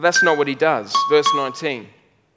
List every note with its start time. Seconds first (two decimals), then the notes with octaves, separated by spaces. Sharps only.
0.16 G6
0.95 C#6
1.26 C#6